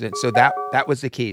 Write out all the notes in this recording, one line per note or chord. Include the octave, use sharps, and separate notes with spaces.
G#4
C#5 F#5
G#4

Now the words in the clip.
And so that that was the key.